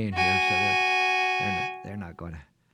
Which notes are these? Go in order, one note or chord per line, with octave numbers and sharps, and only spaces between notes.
F#4 G#5